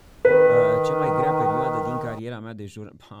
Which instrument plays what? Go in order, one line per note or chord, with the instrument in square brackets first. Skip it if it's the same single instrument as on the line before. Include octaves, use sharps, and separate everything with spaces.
[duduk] D#3 [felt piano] B4